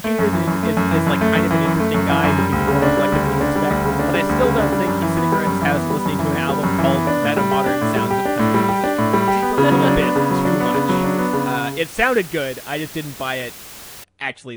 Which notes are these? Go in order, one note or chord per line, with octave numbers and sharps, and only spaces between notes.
A3
F#2
E3
F#2
A3
F#2
E3
F#2
A3
F#2
E3
F#2
A3
F#2
E3
F#2
G3
D2
C#3
D4
G3
D2
C#3
D4
G3
D2
C#3
D4
G3
D2
C#3
D4
G3
F#2
E3
B3
G3
F#2
E3
B3
G3
F#2
E3
B3
G3
F#2
E3
B3
D4
A2
G3
G4
D4
A2
G3
G4
D4
A2
G3
G4
D4
A2
G3
G4
B3
C#3
F#3
D4
B3
C#3
F#3
D4
B3
C#3
F#3
D4
B3
C#3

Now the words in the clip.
Jr. is an int- is is like kind of an interesting guy who can be more reflective than you expect, but I still don't think he's sitting around his house listening to an album called Meta Modern Sounds of Country Music. It's a little bit too much. Uh, it sounded good, I just didn't buy it actually